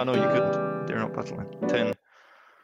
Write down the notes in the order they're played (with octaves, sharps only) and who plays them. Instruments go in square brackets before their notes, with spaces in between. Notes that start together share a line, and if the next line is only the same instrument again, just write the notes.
[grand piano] C#3 E3 G#3 B3 [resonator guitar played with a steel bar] G3
[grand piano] F#3 B3 D4 F#4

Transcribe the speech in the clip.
Oh no, you couldn't. They're not battle line. Ten.